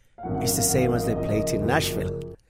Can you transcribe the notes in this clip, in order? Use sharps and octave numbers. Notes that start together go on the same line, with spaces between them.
F5
G#1 F#2 F3 F#5
F#5
F5
F5
G#1 F#2 F3 F#5
F5
D#5
D#5
F#1 F#2 F3 D#5
F#1 F#2 F3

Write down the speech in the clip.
is the same as they play it in Nashville.